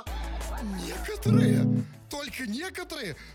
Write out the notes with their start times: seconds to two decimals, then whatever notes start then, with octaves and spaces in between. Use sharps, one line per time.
1.26 A#2
1.28 G#3
1.31 D3
1.34 B3